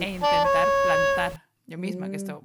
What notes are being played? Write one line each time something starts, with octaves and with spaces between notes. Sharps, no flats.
D5 A5
C#5